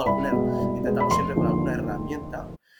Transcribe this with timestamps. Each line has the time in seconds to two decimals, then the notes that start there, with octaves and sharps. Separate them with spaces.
0.06 C2 B5
0.32 B2 G#3
0.59 C2
0.84 B2 G#3
1.00 B5
1.10 F1 C6
1.36 D#2 D3 F3